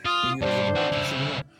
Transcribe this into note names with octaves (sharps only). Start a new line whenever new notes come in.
F4 D#6
D2 G2 D4 C5
C4 F#4
C#3 E4